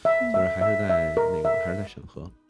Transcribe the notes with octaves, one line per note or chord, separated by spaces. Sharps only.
E5
E5
E5
E5
A#4
E5